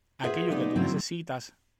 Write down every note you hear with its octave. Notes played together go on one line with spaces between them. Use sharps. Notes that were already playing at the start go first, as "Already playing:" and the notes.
F4 G#4 B4 C5 E5 F#5
C#3 B3 D#4 D5 D#5
F#3 C4 E4 C5